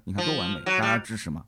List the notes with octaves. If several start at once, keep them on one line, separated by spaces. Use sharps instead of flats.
F3
F#3
G3